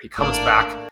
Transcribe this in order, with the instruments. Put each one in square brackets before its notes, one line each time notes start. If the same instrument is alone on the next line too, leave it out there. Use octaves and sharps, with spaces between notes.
[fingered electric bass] G#1 A2 [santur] A3 A#3 [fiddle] D4 D5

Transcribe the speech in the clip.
He comes back